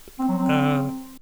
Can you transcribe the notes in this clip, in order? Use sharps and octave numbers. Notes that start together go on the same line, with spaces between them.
C4
F#3
C4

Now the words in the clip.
äh,